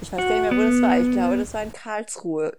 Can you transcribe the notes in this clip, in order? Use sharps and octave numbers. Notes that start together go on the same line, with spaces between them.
F#4
B3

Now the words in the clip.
Ich weiß gar nicht mehr, wo das war. Ich glaube, das war in Karlsruhe.